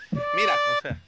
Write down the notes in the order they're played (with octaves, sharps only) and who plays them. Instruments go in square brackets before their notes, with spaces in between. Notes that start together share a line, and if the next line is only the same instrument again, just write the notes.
[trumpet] D5